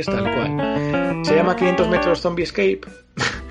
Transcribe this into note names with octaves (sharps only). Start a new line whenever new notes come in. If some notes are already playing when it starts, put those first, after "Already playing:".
G3
A#3 E4 A#4
D3
A3 C#4
D3
F3 C#4
E3
G3 D4
A#3
C#4 G4 C#5
A3
D4 G4 C#5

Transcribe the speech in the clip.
es tal cual. Se llama 500 metros Zombie Escape.